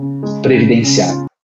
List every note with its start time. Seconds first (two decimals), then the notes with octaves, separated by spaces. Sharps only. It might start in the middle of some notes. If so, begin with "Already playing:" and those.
Already playing: C#3
0.23 G#3
0.53 C#3
0.84 C#3
1.09 F4